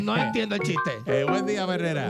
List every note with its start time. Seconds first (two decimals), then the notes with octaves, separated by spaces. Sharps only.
0.18 A3 G#5 A5 F#6 D7
0.59 F#4 A#4 C#7
0.76 C6 D6 G6
1.09 G#4 C5 D5
1.28 C4 F#4 F#5 C#6 F6 D7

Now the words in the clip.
no, no entiendo el chiste. Eh, buen día, Perrera.